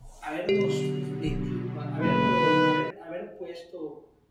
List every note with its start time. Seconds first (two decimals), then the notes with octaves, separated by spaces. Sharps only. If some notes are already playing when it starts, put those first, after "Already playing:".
0.49 B2 D3 F#3 G4
2.02 F#1 B4
2.42 D#3